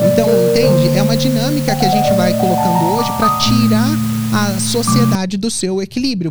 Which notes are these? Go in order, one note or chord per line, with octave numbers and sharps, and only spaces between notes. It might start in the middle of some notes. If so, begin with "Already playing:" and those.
Already playing: C3 F#3 A#3 D5
A#4
D3 G3 A#3 C5
G5
F#5
D#5
A#2 A3 D5
D#5
F#5
A5
A#5
D6
D#6
A#2 A3
C3 F#3 A3 D6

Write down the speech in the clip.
Então, entende? É uma dinâmica que a gente vai colocando hoje para tirar a sociedade do seu equilíbrio.